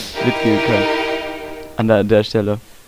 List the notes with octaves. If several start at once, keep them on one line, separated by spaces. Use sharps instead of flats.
D#4 E4 G4 A#4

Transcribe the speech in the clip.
mitgeben können. An der, an der Stelle.